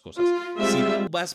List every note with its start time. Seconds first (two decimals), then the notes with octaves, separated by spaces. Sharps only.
0.19 F4
0.58 G3 G#3 C4 F4 E5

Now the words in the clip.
cosas. Si tú vas